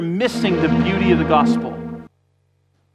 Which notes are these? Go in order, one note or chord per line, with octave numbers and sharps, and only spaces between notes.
E2 A#3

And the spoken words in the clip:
missing the beauty of the gospel.